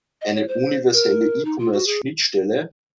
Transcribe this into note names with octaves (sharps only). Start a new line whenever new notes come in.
D#5
C#5
C5
A#4
D#4
F4
F#4
G#4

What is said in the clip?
eine universelle E-Commerce-Schnittstelle,